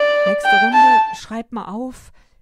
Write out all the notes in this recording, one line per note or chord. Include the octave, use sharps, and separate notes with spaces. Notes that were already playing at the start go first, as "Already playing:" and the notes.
Already playing: D5
G5
A5